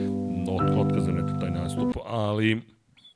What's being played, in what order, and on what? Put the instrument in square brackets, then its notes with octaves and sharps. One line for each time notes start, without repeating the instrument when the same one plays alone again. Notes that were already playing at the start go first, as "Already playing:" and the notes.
Already playing: [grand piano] G2 G3 B3
G2 D3 B3 E6
B3